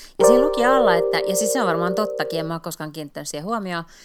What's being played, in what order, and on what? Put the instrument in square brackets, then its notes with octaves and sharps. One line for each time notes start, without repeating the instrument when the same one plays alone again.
[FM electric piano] G4 A#4 C5 D5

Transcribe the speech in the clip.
Ja siinä luki alla, että, ja siis se on varmaan tottakin, en mä ole koskaan kiinnittänyt siihen huomioon,